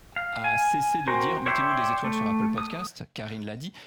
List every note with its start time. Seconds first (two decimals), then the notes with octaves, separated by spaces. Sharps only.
0.16 F5
0.44 G#5
1.07 C4 F#4 A#4 C5
1.46 C#5 D5 E5 G5 C6
2.04 A3
2.58 D#6